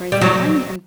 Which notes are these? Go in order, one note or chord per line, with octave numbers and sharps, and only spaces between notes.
G3
F#3